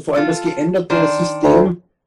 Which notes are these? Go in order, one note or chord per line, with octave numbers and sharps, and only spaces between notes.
F4 A4
D#3 D4 C5
D2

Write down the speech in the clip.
vor allem das geänderte System